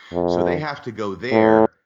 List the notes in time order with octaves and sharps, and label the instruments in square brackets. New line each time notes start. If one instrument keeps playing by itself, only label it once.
[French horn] F2
A2